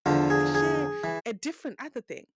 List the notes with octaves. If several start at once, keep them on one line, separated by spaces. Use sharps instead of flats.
E2 D3 F3 F4
G#4
G#4
E3